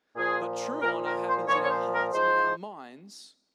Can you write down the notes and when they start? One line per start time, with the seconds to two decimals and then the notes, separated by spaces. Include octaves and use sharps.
0.16 A#2 F3 G#4
0.82 A#2 F3 A#4
1.04 A#4
1.27 C5
1.48 A#2 F3 C#5
1.63 C#5
1.70 C5
1.93 A#4
2.14 G#2 F3 C5